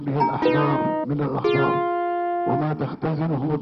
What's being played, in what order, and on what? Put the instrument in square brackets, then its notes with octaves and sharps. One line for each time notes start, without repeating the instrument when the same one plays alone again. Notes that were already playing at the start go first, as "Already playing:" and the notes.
[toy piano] D4 G#5 A#5
[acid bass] D#4 [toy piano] F4 B4
[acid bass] F4 [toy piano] G#4